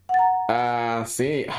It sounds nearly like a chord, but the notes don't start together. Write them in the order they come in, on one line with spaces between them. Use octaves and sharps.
F#5 A6 A#5